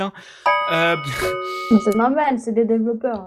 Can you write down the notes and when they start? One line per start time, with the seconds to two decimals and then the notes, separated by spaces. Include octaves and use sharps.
0.46 D5 G#5 B5 D#6 C#7
1.22 F#4 A#4 C#5